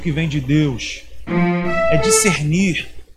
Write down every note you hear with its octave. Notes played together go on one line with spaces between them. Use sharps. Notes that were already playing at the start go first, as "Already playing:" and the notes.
F3
E5
A4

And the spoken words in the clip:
que vem de Deus, é discernir,